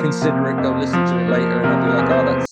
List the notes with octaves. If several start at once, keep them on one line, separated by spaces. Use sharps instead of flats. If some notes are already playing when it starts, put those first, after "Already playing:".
Already playing: F3 A#3 C5
C3
F2
F3
A#3
C3 A#4
A#4
E2
C5